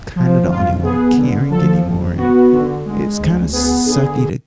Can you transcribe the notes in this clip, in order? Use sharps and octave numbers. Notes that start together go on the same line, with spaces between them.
F3
F2 F4
B3 G#4
D3
F3 A4
F2
B3 F#4
D3
G#3
D2
B3 G#4
D3 G#4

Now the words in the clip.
kind of the only one caring anymore. And it's kind of sucky to